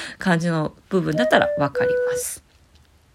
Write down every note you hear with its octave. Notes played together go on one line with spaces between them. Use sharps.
D#5
D5
B4